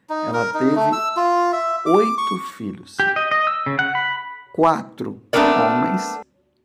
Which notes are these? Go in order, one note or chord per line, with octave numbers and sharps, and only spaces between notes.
D#4
A#4
D#4
A3
E6
F4
E5
D6
C#6
G4
D#5
D#5
E6
C#3
F#5
B5
A3 B3 C4 D4 A#4 D5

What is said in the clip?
ela teve oito filhos, quatro homens,